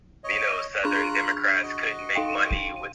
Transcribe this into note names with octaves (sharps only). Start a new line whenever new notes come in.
C#5 D#5
D4 F4 A#5 C#6 F#6
F#4 D#5
D#4 F5 G5
D#7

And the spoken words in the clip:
you know Southern Democrats couldn't make money with